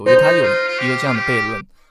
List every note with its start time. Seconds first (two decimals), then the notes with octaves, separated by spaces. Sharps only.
0.06 D#4 C5
0.22 D#4
0.42 F4
0.68 F4
0.79 G4
1.06 F4
1.16 G4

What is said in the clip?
我觉得他有一个这样的悖论，